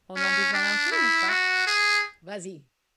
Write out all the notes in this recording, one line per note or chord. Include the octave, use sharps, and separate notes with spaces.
C#4
D4
E4
F#4
G#4